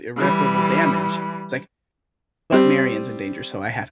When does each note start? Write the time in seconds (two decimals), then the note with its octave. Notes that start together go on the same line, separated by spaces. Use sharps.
0.16 E3 G3
2.52 G3 C4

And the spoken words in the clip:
irreparable damage. It's like, but Marianne's in danger, so I have